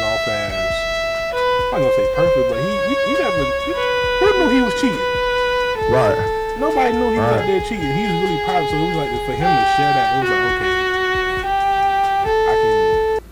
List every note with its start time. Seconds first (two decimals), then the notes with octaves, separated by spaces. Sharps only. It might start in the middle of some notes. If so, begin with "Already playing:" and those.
Already playing: E5
0.52 E5
1.33 B4
1.74 C5
2.15 C5
2.54 C#5
3.76 B4
4.97 B4
5.78 A4
6.59 A4
7.40 G#4
7.80 G#4
9.42 G4
10.23 F#4
10.63 F#4
11.45 G4
12.25 A4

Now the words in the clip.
off as I'm not gonna say perfect, but he you, you never who knew he was cheating. Right. Nobody knew he was Right. out there cheating. He was really private, so it was like for him to share that. It was like okay, I can,